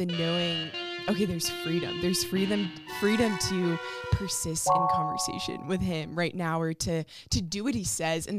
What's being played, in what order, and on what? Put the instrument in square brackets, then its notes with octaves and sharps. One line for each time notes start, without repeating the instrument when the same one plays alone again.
[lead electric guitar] B4 D5
F4
F4
D2 D#4
[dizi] F#4 [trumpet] A5 [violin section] B5
[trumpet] A#4 [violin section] B4
[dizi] B5
[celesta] C#5 F#5 A5 A#5 C6 C#6